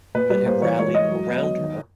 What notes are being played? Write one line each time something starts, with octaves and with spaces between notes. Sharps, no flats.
A#2 B4
G3 B4
A#3 C5
E3 C#5
G#3 C#5
G#3 D#5
F#3
B3
F#3
D#3